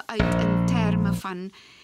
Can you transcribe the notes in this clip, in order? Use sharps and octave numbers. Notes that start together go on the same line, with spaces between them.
A#1